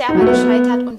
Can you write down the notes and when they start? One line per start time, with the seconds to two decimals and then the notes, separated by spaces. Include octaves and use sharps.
0.09 D#4
0.15 F#3
0.21 A3
0.27 B3